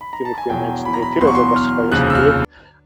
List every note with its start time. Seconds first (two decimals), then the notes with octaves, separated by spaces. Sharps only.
0.01 B5
0.13 A#5
0.25 A5
0.38 G#5
0.50 E1 E2 B2 F#3 G5
0.85 B5
0.94 A#5
1.03 B5
1.20 E1 E2 B2 F#3 C6
1.27 C#6
1.35 C6
1.56 F6
1.92 F1 D#2 C#3 F3 F#6
2.10 E6
2.15 F6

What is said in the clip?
тиймэрхүү юм яжсан. Тэгээд тэр бол бас их гоё байсан. Тэгээд